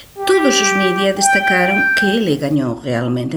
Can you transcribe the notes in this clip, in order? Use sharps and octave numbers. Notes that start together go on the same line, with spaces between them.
G4
G5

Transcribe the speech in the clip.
todos os media destacaron que ele gañou realmente.